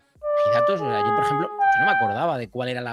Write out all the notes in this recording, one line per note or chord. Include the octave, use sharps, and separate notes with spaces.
D5
G#4
G5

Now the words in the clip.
hay datos, o sea, yo por ejemplo, yo no me acordaba de cuál era la